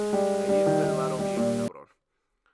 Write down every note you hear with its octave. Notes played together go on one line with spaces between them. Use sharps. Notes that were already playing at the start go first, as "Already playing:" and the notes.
Already playing: G#3
G3
G3
D#3
D#3
G3
A#2